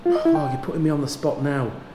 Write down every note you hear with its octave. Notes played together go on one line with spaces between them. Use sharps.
F4
D#5
E4
G5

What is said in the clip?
Oh, you're putting me on the spot now.